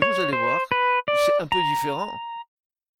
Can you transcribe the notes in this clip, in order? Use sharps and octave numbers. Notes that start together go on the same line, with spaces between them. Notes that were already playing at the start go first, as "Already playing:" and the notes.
C#5
C5
B4
D5
A#5